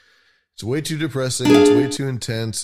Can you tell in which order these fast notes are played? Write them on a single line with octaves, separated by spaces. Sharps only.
D4 G#4 F5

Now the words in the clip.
It's way too depressing. It's way too intense.